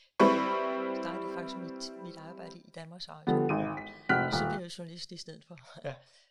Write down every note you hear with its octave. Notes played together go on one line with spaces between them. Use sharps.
G3 C4 E4 B4 C#6
D3 F3 G3 B3
G#1 D#7
B6
F1 C4 F#4 F6 F#6 B6
D#1